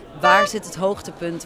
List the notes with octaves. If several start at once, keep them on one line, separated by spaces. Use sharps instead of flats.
D5